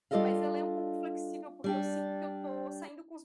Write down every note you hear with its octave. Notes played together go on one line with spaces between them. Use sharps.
G3 D4 F4 A4 D#5 F5
G3 D4 G4